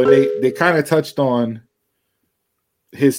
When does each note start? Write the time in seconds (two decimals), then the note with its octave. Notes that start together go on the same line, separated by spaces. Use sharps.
0.05 G#4 B4